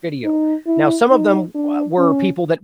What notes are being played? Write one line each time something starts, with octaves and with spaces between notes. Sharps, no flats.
D#4
E4
D#4
D4
C#4